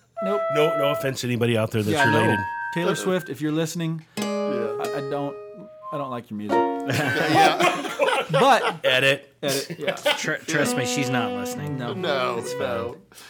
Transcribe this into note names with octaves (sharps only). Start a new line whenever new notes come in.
E5
A#5 G6 G#6
G#3 G#4 D5
D#5
C6
C#4 F4 A#4
B3
D3
F#3
B4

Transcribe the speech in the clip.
Nope. No, no offense to anybody out there that's Yeah, related. no. Taylor Swift, if you're listening, Yeah. I, I don't. I don't like your music. yeah. but Edit. edit, yeah, Tr- trust me, she's not listening. no, No, It's no.